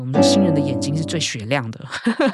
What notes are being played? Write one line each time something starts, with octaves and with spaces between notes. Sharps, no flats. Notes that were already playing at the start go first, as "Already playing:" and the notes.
G2 B3 C#4 D4 E4